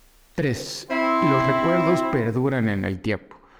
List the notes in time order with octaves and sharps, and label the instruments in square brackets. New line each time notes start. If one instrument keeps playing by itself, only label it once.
[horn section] C4 E4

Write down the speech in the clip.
3. Los recuerdos perduran en el tiempo.